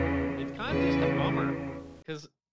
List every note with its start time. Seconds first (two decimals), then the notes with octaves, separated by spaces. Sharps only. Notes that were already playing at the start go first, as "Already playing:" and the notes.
Already playing: E2 C#3 E3
0.68 E2 C#3 E3 B4